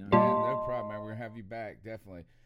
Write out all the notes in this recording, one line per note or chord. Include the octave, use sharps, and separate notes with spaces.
A#2 G3 D#5 A5 C6